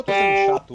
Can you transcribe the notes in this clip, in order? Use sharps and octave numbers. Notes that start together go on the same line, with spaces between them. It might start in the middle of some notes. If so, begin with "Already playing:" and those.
G3